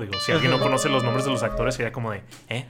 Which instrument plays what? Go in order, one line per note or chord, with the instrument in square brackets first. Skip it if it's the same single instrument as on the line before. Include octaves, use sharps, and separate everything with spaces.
[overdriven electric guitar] D5
[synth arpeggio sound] G#3 C#5 D#5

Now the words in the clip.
Digo, si alguien no conoce los nombres de los actores, sería como de, ¿eh?